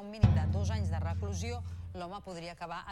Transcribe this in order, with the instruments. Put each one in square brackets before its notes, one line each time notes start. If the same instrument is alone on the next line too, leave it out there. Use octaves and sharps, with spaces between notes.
[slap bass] F2 G#2 D3 E3